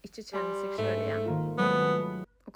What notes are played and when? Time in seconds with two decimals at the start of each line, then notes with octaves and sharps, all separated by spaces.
0.33 G3 G#5 C6
0.78 G#2 A3
1.25 D#3 A#3 F4
1.58 F#3 G#3 A3 B3